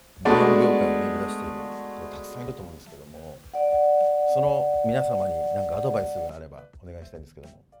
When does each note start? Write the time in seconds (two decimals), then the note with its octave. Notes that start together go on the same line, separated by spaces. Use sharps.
0.25 G#3 A3 B3 D4 F#4 D5
3.54 D5 F#5